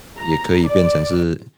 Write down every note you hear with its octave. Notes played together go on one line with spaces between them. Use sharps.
A#5
D5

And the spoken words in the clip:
也可以变成是，